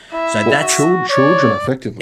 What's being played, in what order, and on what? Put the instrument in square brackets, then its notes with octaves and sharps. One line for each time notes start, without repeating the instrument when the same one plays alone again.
[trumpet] E4 [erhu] E5
[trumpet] F#4
[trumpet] C#5 [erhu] D5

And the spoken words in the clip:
So Well, that's chil- children effectively.